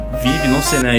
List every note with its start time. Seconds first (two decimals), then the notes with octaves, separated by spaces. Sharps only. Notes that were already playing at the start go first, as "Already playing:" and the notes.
Already playing: D#5
0.13 D#5
0.26 G4
0.40 D#5
0.66 F4 F5